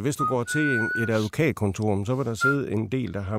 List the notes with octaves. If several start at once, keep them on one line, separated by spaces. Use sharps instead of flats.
D#6
F#6
F6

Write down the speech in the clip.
Hvis du går til en, et advokatkontor, så vil der sidde en del, der har